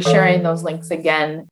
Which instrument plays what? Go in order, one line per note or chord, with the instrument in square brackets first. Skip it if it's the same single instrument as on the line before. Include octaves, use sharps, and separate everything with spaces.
[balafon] E3 A4 C#5 F5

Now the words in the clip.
sharing those links again